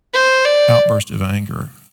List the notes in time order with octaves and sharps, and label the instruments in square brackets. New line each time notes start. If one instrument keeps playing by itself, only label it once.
[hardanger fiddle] C5
D5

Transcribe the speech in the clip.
outburst of anger,